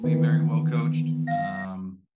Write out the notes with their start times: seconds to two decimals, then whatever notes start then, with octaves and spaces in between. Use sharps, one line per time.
0.03 D#3 E3 B3
1.27 F5 A#6